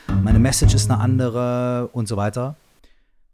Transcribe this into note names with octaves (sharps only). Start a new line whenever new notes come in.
G2
G#2
G#2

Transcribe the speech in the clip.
meine Message ist eine andere und so weiter.